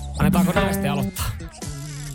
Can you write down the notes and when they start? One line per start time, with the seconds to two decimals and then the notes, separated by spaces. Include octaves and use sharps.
0.21 G3
0.33 F#3
0.44 E3
0.56 G3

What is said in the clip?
Annetaanko naisten aloittaa?